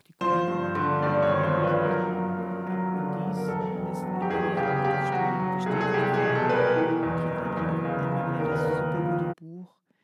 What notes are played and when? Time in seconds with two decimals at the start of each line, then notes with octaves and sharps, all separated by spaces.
0.21 F3 C5
0.48 G2
0.75 D3
1.02 G2 D5
1.22 C#5
1.30 G#1
1.43 C5
1.57 F3
1.63 B4
1.84 F#3 A#4
2.11 F#2
2.39 F#2
2.66 F#3
2.94 D3
3.21 F#3
3.37 A#4
3.48 E1 A4
3.76 E1
4.02 F#3
4.13 F#4
4.22 G4
4.30 E2 G#4
4.57 C#3 G4
4.84 C#3 G4
5.12 F#3 F#4
5.40 F#3
5.66 C2 G#4
5.73 A4
5.81 G#4
5.94 C2 G4
6.14 G#4
6.21 B2
6.35 A4
6.48 B2 B4
6.55 A#4
6.76 E3
7.03 E2
7.30 F#1
7.57 E2
7.85 C#3
8.12 C#3
8.39 D#2 A#4
8.52 B4
8.65 D#2 A#4
8.94 F3